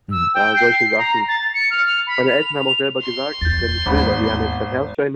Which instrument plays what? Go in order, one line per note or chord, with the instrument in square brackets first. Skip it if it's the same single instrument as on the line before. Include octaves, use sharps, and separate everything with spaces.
[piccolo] E6
G5
C7
A#5
A6
C#7
F6
B5
F7
[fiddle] C6
[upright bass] E2 [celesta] G6 A6
[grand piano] G#1 G#2 B5 [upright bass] D#2 B3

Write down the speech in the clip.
ja, solche Sachen. Meine Eltern haben auch selber gesagt, wenn ich will, weil wir haben jetzt gerade Herbstferien